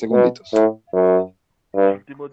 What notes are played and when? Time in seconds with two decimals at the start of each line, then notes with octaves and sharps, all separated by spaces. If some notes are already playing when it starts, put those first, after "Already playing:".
0.12 B2
0.53 A2
0.94 F#2
1.76 G2